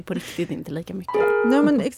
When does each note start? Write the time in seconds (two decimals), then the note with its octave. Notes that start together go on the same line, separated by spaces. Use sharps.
1.08 B5
1.14 G#4
1.20 A#4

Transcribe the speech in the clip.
är på riktigt inte lika mycket. Nej, men